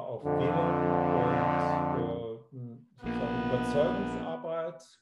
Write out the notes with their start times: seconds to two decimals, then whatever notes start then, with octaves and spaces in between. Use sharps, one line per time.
0.25 F2 D3
3.04 A#1 A#3 B3